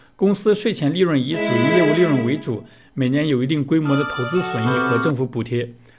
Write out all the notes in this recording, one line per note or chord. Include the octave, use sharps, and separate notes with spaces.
G#3 E4
D5 A5 D#6 F6
F#4 A4 E7
C3 B4 C#6 D6 F6 G6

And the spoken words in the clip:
公司税前利润以主营业务利润为主。每年有一定规模的投资损益和政府补贴。